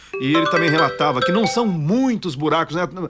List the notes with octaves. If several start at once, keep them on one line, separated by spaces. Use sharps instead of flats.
G4
D5 C6 E6
D6 F#6
G4 G6 B6
G6 B6
B4 E6 G6
B4
C5 E6 G6
G5